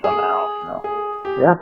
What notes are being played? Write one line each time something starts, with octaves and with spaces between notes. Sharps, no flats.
G#4
G#4
G4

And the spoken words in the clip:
somehow. So Yeah,